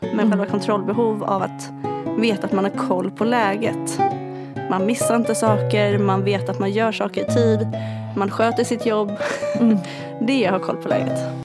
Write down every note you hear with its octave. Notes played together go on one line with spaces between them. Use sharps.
F#3 A4
C#3
C#3
C#3
E3 G#4
E4
C#3 D#4
D#4
D4
C#3 C4
E3 D4
D#4
C#3 E4
G4
C#3 F#4
C#3 G4
C#5
C#3 D#5
D5
B2 C#5
B2
B2
F#3
D5
A2 D#5
A2 E5
A2
F5
F#5
E3 F5
D#5
E5
E3 D#5
D5
C#5
D5
C#3
E3
E3
C3 D#5
E5
D#5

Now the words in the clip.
Men själva kontrollbehov av att veta att man har koll på läget. Man missar inte saker, man vet att man gör saker i tid. Man sköter sitt jobb. det är att ha koll på läget.